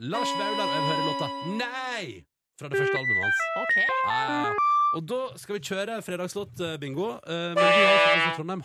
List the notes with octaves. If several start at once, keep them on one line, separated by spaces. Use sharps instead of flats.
C#4 B5
G4
B6
G5
E5
A#6
C5
A4
D4
G#4
D6
E3 D5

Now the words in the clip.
Lars Vaular, og jeg vil høre låta Nei! Fra det første albumet hans. OK. Ja, ja, ja. Og da skal vi kjøre fredagslåt-bingo, eh, men vi har jo flyttet oss til Trondheim,